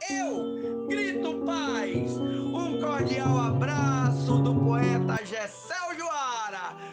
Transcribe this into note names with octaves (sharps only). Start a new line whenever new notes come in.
C#4
A#3
A#3
C#4
A#3
C#4
A#3
B2
C#4
C#4
A#3
B2
C#3
C#3
C#3
C#3
C#3
C#3
F#3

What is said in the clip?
Eu grito paz. Um cordial abraço do poeta Gessel Joara,